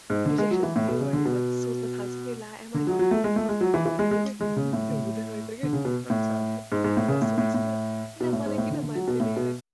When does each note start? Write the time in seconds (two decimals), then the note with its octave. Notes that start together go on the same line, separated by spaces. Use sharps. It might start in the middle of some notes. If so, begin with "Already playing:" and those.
0.10 G#2
0.26 D3
0.38 G#3
0.51 F#3
0.63 E3
0.76 A2
0.88 B2
1.01 C#3
1.13 D3
1.25 B2
2.74 D3
2.87 F#3
2.99 F#3
3.11 A3
3.24 G#3
3.36 A3
3.49 G#3
3.61 F#3
3.74 E3
3.86 E3
3.99 G#3
4.11 G#3
4.41 G#3
4.56 C#3
4.73 A2
5.63 D3
5.73 C#3
5.85 B2
6.10 A2
6.72 G#2
6.84 G#2
6.97 A2
7.08 C#3
7.22 A2
7.38 A2
7.54 A2
8.20 B2
8.33 A2
8.46 G#2
8.58 A2
8.70 D3
8.83 D3
8.95 F#3
9.08 B2
9.20 A2
9.36 B2